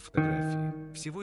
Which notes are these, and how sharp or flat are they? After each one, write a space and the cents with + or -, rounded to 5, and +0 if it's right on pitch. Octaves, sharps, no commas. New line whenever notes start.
D#3 +10